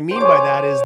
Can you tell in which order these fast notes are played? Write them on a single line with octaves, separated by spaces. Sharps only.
C5 D6 C#5 G#5